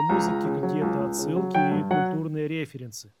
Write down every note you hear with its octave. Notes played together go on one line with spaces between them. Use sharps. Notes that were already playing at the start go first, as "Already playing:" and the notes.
Already playing: A#5
C#2
C#2
C#3
F#3
C#2
C#2
C#3
F#3
F#3 G5
G2
F#3 F#5